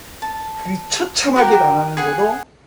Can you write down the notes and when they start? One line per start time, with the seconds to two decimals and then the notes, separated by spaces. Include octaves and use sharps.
0.22 A5
1.36 F#4 G4 A#4 G5
1.97 G#4 F#5 G#5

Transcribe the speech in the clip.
그 처참하게 당하면서도